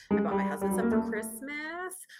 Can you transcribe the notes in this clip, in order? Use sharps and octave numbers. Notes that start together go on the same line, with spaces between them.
G#3
G3
G3
F#3
A#3
A3